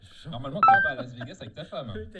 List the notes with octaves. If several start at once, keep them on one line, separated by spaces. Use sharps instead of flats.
E6
G5
G6